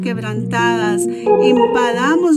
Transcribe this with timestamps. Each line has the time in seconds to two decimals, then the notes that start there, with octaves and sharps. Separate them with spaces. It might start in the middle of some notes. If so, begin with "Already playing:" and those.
Already playing: F#3
0.15 B2
0.36 A#3
0.59 F4
0.81 F#3
1.04 A#3
1.26 G#4 B4 G#5
1.49 A#3
1.57 A#4 A#5
1.72 B4
1.93 F#3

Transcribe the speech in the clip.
quebrantadas. Invadamos